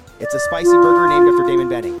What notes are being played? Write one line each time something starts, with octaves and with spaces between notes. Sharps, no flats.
D5
F4